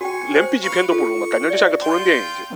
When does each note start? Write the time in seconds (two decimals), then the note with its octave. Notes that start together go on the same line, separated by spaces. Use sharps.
0.01 F#4 G5 G#5 C#6
0.35 C5
0.63 B4 F5 C#6
0.92 F4 A4 C#6
1.50 D5 E5
1.83 F4 G5 C6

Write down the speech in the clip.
连 B 级片都不如嘛，感觉就像一个同人电影就。